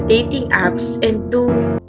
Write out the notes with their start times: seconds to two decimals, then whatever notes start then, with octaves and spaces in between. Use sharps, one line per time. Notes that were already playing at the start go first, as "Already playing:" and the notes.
Already playing: F#2 C#3 E3 A#3 D4
0.62 B2 A#3 E4
1.48 F#2 C#3 E3 A#3 E4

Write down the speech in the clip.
dating apps and do